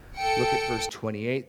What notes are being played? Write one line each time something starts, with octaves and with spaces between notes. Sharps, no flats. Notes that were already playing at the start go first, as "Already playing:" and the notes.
A4 G5 C#7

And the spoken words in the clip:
Look at verse 28.